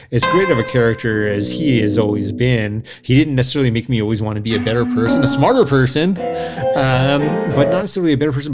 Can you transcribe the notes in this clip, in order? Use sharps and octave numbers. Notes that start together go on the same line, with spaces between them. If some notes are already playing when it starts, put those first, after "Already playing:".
C5
B1
B3
C4 C#4 F6
F2 E3 B3 F5
C5 G5
F3 G#5
F3 G#3 A#3 D#4 G4 A4
F#2 C#3 F3 A3 D#4